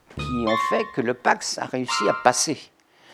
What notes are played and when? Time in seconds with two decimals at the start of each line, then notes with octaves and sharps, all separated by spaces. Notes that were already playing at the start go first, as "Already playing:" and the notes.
0.17 D2 D#6
0.47 C6 C#6 A6 A#6
1.88 A#5 C6 D6 E6 F6